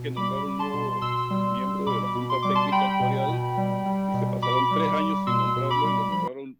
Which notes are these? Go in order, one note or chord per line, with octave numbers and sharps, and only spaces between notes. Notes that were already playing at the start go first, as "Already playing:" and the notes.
Already playing: B2
G3 B5 D6
G3
A5 C6
B2
B2 C6 E6
G3
G3
B2 B5 D6
B2
C6
G3 D6
A5 C6
G3 G5 B5
B2
B2
G3
G3
B2
B2 B5 D6
G3
G3
B2 C6 E6
B2
B5 D6
G3
F3 B5